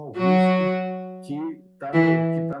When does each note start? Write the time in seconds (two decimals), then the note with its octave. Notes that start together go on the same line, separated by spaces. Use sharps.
0.17 F#3 F#4
1.93 E3 E4